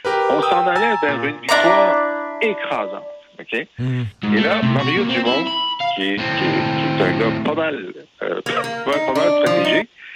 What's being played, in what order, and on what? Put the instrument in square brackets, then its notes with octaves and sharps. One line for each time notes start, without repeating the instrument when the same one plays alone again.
[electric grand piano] G4 A#4 B4
G5 D#6 E6
G#5 A#5 E6 A6
A#2
[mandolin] D4 E4 D5 A#5
[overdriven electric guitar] G#2
A3
C3
F#4
A#2
C4
E4
B5
F5
[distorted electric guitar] A2 C4
[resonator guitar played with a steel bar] A#3
A#3
D#4
D4
F3
D#4